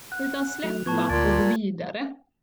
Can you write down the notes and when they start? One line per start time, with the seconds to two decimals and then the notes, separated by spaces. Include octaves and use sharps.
0.12 F#5 F#6
0.63 F#3 A3 F7
0.86 A2 F3 B3 A5 C#6 G#6
1.10 D2 A#2 C6 D6 G#6 A6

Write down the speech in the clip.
Utan släppa och gå vidare,